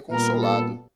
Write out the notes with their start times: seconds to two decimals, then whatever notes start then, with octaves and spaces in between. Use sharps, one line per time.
0.10 A#2 G3 B3 A#4
0.40 A4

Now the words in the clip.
consolado